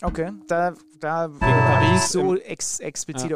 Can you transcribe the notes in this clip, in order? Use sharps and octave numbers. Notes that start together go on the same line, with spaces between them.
D#4
G2 B2 F#3 E4 A5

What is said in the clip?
Okay, da, da äh, habe ich so ex explizit Ja.